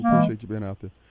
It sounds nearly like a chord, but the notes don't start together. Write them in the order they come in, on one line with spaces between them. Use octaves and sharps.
A#3 G#3 E3